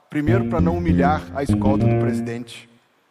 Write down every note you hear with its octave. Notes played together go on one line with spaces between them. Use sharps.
A#2
F2
F2
G#2
G#2
A#2